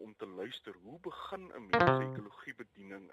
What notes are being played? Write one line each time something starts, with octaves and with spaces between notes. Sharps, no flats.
A#3
F3
C3